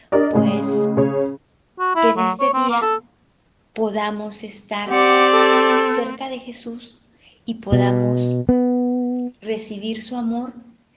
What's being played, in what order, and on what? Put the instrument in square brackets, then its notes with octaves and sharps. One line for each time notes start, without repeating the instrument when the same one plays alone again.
[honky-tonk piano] D4 G4 A#4 D5 D#5
A2 C#3 G#3 G#4
C#3 G#4 C#5
[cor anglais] F#4
E4
F#3
C#5
C4
A#3
A4
[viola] C4 [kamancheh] G4 D5 [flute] F#5
[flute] A4
[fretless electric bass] B2
B3